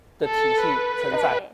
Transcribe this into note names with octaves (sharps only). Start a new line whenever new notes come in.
A4
B4